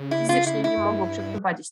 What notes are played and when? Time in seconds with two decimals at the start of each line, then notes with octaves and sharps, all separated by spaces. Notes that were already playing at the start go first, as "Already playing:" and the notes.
Already playing: C#3
0.11 E4
0.29 F4
0.46 E4
0.64 E4
0.77 F2
0.81 G2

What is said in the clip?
fizycznie nie mogło przeprowadzić